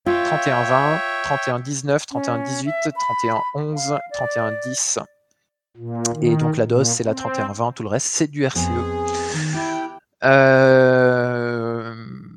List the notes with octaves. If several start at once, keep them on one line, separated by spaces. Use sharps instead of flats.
F4 C#5 E5 G5
C#4
E5
B5
F5
D5
A#2
D#3
A#2
C4
F2 B3 G#4 C5
D#3
E4 G4 G5